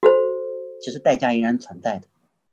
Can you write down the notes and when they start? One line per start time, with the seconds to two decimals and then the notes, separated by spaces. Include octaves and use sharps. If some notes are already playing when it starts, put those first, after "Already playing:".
0.03 F#4 A4 C5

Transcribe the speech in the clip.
其实代价依然存在的。